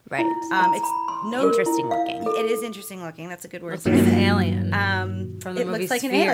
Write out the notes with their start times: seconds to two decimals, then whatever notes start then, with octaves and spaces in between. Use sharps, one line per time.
0.18 E4
0.56 A#5
0.83 B5
1.08 C6
1.43 A#4
1.66 E4
1.91 F5
2.26 A4
3.86 G2 A#2 D#3 F#3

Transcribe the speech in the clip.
Right. Um, it's, no interesting looking. It is interesting looking. That's a good word. Looks like an alien. Um, From the it movie looks like Sphere.